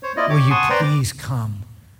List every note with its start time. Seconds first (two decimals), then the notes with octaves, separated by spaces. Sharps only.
0.03 C5 C#5
0.17 A#3 E4 F4 D5 D#5
0.30 G4 C#5 D6
0.50 F#5 G#5 A5 C6 C#6 D#6
0.70 B4 C5 D5 G5 A#5 C6
0.83 D6